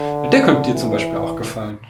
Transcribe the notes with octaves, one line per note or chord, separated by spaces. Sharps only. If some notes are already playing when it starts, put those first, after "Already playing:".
Already playing: D3
E3